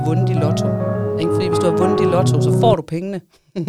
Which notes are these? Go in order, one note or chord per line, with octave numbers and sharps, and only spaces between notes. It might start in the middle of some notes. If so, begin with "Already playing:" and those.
Already playing: B2 F#5
F#3
F#3
A2 E5
G#3 D#5
A2 C#5
E3 C#5
G#2 G#4
G#3
G#2 G#4
E3
G#2 G#4
G#3
G#2 F#4
D#3
B2
B2
F#3
F#3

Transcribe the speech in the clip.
vundet i lotto. Ikke? Fordi hvis du har vundet i lotto, så får du pengene,